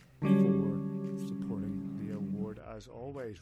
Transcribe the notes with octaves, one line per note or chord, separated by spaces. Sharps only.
D3 F#3 G3 C#4